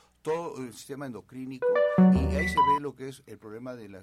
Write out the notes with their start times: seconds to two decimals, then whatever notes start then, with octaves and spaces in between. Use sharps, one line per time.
1.62 B4
1.75 D5
1.98 F#3
2.15 D#2
2.39 B6
2.57 B5